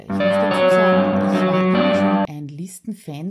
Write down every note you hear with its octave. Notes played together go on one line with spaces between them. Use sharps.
G2
D5
G2
F#3 C#5
F#3
G2
G2
F#3
F#3
G2 D5
G2